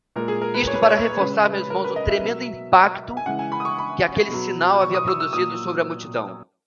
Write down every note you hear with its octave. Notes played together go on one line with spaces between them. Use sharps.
A#2 G#3 A#4
G#4
A#4
B4
C#5
B4
C#5
C#3 G#3 B4
A#4
B4
D#5
E5
B2 F#3
G#5
C#3 E3 G#3 F#5
G#5
B5
D#6
C#6
B5
B2 F#3
C#6
D#6
E6
E6
A#2 F#3 D#6